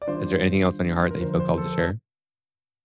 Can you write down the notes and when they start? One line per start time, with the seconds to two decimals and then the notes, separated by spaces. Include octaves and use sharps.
0.02 D5
0.08 D#3 G3 D4 F4 C5
1.11 A#4
1.21 F2 D3 F3 C5
1.39 C5
1.58 A4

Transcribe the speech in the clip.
Is there anything else on your heart that you feel called to share?